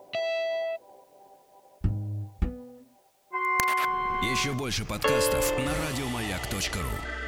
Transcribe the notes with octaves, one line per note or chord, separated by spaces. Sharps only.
E5
G#2
B3
F#4 C6
D4 A4 C5 C#5